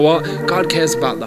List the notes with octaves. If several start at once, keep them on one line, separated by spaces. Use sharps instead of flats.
D3 A#4
G4
A#3
A#4
E3
A#3
E3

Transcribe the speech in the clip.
what? God cares about the